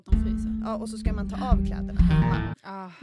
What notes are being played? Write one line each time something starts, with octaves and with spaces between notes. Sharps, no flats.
A3
G3
G3
F3
D#3
A#2
A2